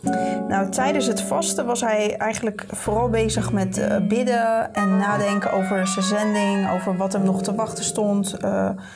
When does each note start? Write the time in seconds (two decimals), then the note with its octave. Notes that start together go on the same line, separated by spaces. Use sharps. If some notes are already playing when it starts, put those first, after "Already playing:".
0.04 F#3 G3 A3 C#4 F#5
0.79 G3 E5
2.86 C2
3.34 A#2 F#3
3.76 G#3
4.76 D#5
4.90 A3
5.07 F#4
5.26 D#5
5.43 F5
5.59 F#5
5.82 D6
6.01 C#5
6.22 B5
6.33 A#5
6.54 G#5
6.66 E5
7.17 D#3 F3 F#3 G4 A4 F5